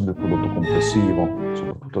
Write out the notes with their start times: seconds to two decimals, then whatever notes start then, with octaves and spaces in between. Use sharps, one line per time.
0.19 G#1 E2 D#4
0.63 A1 D#2 G#4 A5 A#6
0.94 E4
1.34 D3 G3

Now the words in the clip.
del prodotto complessivo, soprattutto